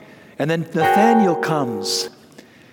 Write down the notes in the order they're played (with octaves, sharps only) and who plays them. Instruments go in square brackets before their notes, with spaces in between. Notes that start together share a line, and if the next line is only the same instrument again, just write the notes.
[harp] F#4 G#4 A#4 C#5 G5